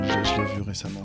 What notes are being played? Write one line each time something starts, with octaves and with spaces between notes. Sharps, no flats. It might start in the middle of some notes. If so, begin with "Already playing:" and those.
Already playing: G3 C4 E4
G4 A#4
F4 G#4
C#5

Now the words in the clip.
Je, je l'ai vu récemment.